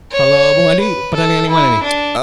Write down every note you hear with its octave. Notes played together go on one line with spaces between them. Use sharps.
C#5
B4
A4
E4
D4